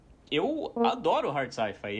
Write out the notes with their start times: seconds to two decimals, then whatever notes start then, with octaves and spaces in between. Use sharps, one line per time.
0.76 A#3